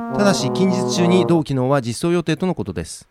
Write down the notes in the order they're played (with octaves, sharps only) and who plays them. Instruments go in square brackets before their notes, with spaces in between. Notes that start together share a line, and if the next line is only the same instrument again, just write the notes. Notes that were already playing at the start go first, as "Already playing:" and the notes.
Already playing: [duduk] A#3
[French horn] C3
[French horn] B2 [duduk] G#3
[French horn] B2
A#2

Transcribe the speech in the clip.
ただし、近日中に同機能は実装予定とのことです。